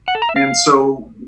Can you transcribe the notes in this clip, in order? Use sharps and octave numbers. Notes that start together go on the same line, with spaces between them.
F#5
A4
A#5
E5
F5